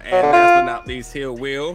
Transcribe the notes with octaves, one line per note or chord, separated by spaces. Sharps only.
F#3
D3
F4